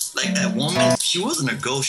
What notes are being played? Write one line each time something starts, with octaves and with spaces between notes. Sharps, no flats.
F#3 A3
B2 E5 F5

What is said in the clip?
like that woman. She wasn't a ghost.